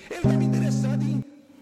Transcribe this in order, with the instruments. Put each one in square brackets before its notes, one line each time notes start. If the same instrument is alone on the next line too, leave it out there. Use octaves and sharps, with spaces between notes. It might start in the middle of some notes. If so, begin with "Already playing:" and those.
[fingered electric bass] C3 G#3 C4